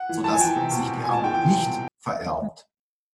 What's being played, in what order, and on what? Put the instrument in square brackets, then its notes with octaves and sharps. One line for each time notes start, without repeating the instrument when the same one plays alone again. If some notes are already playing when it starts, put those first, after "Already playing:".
Already playing: [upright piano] F#5
E3
E3 A5
G#5
E3 G5
C3
B2
B2
A#2 G#5
A5
A#2 G5
E3 G5
C3
B2